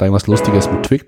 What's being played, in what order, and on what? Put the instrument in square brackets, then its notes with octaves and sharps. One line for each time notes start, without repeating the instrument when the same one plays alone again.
[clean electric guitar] B2 G#3 C#4 E4 [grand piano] B4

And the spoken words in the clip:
da irgendwas Lustiges mit Twig